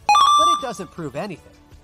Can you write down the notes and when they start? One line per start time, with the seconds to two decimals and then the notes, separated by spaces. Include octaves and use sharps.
0.09 G#5
0.15 D6
0.21 C#6
0.27 D6